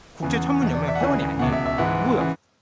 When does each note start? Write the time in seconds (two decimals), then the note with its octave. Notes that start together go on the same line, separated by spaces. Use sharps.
0.22 E2 C#3 E3 G#5
0.36 F#5
0.49 G#5
0.62 E2 B2 F#5
0.75 D5
0.88 E5
0.95 F#5
1.01 D2 C#3 E3 G#5
1.39 B2 F#5
1.42 C#2
1.53 E5
1.66 E5
1.78 G#2 E3 F#5
2.19 C#3 E3